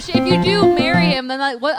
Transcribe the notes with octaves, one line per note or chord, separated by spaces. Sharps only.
C4
F3
F3
F4
C4
F3